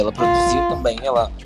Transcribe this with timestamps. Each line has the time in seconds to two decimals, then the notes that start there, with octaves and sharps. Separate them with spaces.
0.20 F4